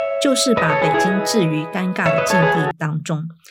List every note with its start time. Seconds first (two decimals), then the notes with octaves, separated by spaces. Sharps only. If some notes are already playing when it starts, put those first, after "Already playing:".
Already playing: C#5 E5
0.57 B4 D#5
0.69 A4 C#5
0.82 G#4 B4
0.94 E4 G#4
1.07 B4 D#5
2.06 C#5 E5
2.18 B4 D#5
2.30 A4 C#5
2.42 G#4 B4
2.55 F#4 A4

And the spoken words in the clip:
就是把北京置于尴尬的境地当中，